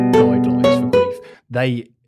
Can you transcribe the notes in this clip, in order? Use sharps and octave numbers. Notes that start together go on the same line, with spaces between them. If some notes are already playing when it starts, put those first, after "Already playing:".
Already playing: B2 G3
A4
C#5
B4